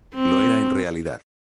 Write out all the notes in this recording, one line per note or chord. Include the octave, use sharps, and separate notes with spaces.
C4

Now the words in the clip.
Lo era en realidad.